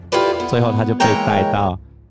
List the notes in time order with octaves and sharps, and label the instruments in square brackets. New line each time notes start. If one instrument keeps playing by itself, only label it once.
[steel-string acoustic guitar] E4 F4 G4 A4 B4 D5
B3
E3 G#3 A#3 C#5 G5 A#5